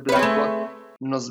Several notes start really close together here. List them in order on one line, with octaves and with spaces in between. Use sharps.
B4 C#5 C4 G#4 A3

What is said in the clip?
Blackbot, nos